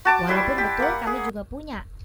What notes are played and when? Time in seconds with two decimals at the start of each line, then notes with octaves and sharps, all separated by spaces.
0.05 F#4 A5 D6
0.28 G3 E4 B4 C6
0.58 G4
0.80 A#3 F#5
1.07 G#4